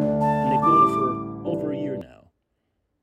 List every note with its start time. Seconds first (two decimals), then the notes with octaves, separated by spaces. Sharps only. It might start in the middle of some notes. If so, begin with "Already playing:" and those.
Already playing: D2 D3 A3 D4
0.21 A5
0.62 A1 A2 G3 E4 D6
1.45 C2 C3 E3 G3 D4